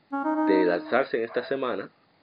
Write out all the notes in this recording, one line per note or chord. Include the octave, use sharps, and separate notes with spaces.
C#4
D#4
D#4